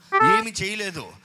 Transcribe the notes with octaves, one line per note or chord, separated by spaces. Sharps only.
G4
A4